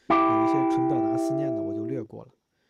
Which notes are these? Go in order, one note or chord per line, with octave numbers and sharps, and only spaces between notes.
E4 G4